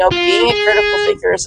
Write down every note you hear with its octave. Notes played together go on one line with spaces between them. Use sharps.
F4
G#4